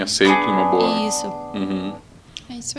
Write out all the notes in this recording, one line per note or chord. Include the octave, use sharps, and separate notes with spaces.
B3 D4 G4 G#4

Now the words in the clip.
aceito numa boa. isso. Uhum. É isso